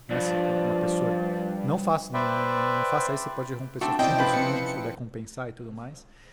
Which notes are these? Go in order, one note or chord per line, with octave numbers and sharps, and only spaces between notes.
G2 F3 D5
B4 C5 D5 E5 G5
A3 C4 D4 F#4
C3 C4 C#4 E4 D5 D#5 G5
F3 B4
C#7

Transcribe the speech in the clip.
né? Se uma pessoa não faça, não, não, não faça isso, você pode romper seus tímpanos se você não souber compensar e tudo mais.